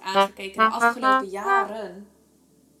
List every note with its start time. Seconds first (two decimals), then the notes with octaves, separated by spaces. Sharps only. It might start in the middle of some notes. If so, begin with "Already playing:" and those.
0.15 G3
0.59 A3
0.81 A#3
1.03 C4
1.47 G4